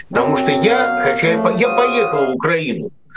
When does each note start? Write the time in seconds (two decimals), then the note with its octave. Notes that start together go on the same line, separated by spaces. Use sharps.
0.12 F#2 C4
0.67 F#2 F#3 B3 F5
1.24 F#2 A2 C#3 E3 F3 A3
1.63 C#3 F4 F#4 C5 D#6
2.13 B3 C#4 D4 E4 A#4 F5